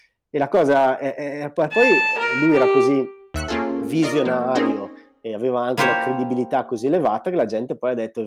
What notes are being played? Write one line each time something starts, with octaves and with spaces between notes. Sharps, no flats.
A5
A#4
G4
D#2 E5 F#6 C#7
A#3 C#4 F4 G#4 A4
F4 A#4 D5 D#5
F3 A#3
C4 C#4 D#4 G#4 A#4
A#3 E4 F4 G4 C5 C#5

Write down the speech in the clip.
E la cosa, è, è, poi eh, lui era così visionario e aveva anche una credibilità così elevata che la gente poi ha detto è